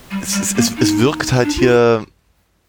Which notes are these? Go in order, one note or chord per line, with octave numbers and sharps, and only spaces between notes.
G3
G3
A#3
D#4
D4
F4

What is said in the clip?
Es, es, es, es wirkt halt hier